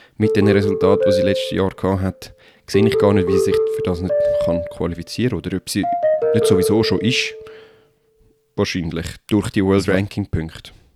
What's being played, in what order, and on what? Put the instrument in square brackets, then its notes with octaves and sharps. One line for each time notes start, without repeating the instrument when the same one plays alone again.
[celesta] A4
G4
A4
A4
C5
G4
A4
A4
G4
A4
A4
D5
F5
D#5
A#4
A4